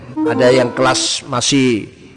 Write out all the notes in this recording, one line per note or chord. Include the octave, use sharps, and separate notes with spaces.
D#4
A#4
C4
B4
E4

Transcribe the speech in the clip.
Ada yang kelas masih